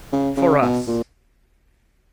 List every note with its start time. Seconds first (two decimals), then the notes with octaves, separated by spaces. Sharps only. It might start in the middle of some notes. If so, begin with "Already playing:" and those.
0.13 C#3
0.37 C#3
0.62 B2
0.87 A#2